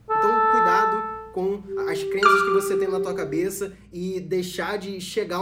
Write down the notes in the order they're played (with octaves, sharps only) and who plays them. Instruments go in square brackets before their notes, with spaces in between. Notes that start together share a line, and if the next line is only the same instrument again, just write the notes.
[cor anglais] A4
[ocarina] G4
[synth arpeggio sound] D6 F6